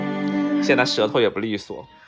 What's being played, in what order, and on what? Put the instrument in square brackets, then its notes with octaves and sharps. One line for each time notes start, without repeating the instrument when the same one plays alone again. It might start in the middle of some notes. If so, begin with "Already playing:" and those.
Already playing: [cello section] D3 G3 B3 D4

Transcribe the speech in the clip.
现在舌头也不利索。